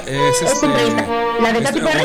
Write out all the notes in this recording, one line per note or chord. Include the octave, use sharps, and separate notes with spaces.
B4
D4
A#3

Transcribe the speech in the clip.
¿Es, Es este, entrevista. La de es- Katy o Perry.